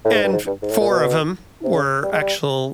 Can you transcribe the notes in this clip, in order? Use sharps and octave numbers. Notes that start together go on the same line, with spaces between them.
A2
G#2
G2
G#2
G2
G#2
A2
A#2
B2
C3
C#3
G3
G#3
G3